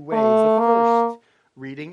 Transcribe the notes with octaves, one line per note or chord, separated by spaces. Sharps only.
A3
A#3